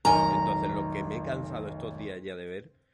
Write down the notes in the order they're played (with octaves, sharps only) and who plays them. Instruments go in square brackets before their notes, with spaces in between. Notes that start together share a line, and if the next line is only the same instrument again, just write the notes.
[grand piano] F1 B1 [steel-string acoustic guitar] D#3 A#5 [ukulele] A#4 G#5